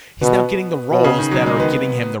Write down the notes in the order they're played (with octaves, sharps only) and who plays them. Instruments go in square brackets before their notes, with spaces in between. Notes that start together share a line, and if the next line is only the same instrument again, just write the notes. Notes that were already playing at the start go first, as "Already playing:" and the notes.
[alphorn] B2 [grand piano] B3
[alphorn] B2
[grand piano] C#3
D#3
F#3
G#3
[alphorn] D#3 [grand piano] B3